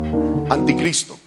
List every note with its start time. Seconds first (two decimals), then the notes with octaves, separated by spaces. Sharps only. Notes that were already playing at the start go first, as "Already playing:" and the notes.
Already playing: D#2
0.12 D#3 A#3 D4
0.34 D3
0.54 F#3 B3 D#4